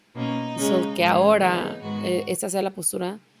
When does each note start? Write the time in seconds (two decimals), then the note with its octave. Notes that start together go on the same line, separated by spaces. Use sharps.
0.15 B2 A#3 C#4 D#4
0.57 C#3 G#3 C#4
0.99 G#2 E3 A#3 C#4
1.41 C#3 E3 B3 D#4
1.82 G#2 D#3 G#3 B3 F#4